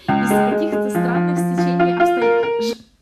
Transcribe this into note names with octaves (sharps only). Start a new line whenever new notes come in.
C#2
G#3
G#3
G#3
F3
F3
F3
F3
F4
F4
A#4
A#4